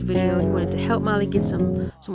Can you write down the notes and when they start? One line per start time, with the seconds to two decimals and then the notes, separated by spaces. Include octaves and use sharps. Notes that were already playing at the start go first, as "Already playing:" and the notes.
Already playing: B1
0.15 F#2 F#3
0.39 F#1 F#2 C#3 E3
0.63 F#2 F#3
1.35 E1 E2 G#2 C#3 G#3
1.59 F#2 F#3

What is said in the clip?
video. He wanted to help Molly get some some